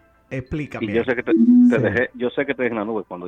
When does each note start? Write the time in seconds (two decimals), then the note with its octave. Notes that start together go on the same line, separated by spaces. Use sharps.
1.30 E4
1.38 A#3
1.45 B3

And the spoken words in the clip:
Explícame. Y yo sé que te, dejé, yo sé que te dejé en la nube cuando